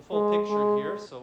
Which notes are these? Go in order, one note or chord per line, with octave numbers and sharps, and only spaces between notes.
G#3
G#3